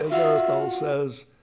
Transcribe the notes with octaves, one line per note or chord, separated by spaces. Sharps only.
F4 F#4 E5 F5